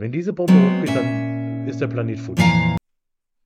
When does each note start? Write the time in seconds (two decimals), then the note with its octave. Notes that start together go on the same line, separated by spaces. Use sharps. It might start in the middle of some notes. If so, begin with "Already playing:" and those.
0.48 F#3 G#3 B3 C4 F#4
0.86 A#2 C#4 E5
2.37 F2 A#2 E3 E4 F5 A#5